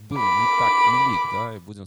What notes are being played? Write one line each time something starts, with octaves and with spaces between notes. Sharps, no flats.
B5 D6